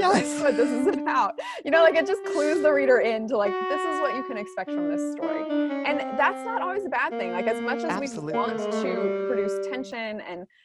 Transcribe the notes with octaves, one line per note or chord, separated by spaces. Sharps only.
D4
G4
F#4
G4
G4
F#4
D4
E4
D#4
D4
C#4
C4
A#3
A#3
A3
G#3
A3
F#3
G3